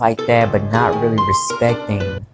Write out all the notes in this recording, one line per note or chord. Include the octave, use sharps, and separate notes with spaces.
A4
C#2
G#4
D#3
C6
A#4
D4
B4